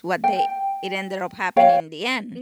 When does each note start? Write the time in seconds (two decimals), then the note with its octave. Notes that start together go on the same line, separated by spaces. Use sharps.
0.24 G5
1.56 C#5 F5 G5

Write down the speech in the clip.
what they it ended up happening in the end.